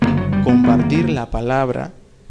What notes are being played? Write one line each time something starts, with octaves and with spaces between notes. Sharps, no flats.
F#1 E2 D3 A#3
F#3
G3
B3
F#1 E2 D3 B3
A#3
A#3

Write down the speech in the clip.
Compartir la palabra,